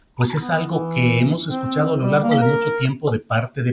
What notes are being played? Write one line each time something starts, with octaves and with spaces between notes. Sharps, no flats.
B3
E3
C4
G3
A#3
A#4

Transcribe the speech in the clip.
pues es algo que hemos escuchado a lo largo de mucho tiempo de parte de